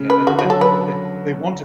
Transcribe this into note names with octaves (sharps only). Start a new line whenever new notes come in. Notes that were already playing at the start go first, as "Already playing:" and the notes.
Already playing: C#3
B4
D3 F#4
F#4
F#3
A4
B4